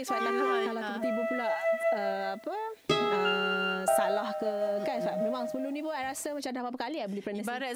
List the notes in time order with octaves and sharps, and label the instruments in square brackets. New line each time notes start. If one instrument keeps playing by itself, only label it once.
[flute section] G4
E5
[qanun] G#4 E5
[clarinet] F6
[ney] D#5 [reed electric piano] E5 G5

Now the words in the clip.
So I takut Yelah, kalau yelah. tiba-tiba pula uh, apa uh, salah ke kan. Sebab memang sebelum ni pun I rasa macam dah berapa kali I beli pregnancy Ibarat